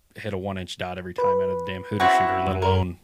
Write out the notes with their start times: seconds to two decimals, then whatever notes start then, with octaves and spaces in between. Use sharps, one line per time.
1.18 B4
2.00 C4 E4 F#4
2.47 F#2
2.62 A#4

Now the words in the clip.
hit a one inch dot every time out of the damn hooter shooter, let alone